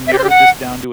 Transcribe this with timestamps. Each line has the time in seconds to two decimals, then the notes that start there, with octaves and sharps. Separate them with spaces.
0.07 E5
0.13 G4
0.18 C5
0.24 G4
0.30 F#5